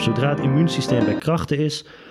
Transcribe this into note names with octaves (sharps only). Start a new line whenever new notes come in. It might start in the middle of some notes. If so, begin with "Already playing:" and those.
Already playing: D#2 D#3 G3 G#3
A#2 F3 C4
F2 C3 F3 D4
D#4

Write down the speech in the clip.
Zodra het immuunsysteem bij krachten is,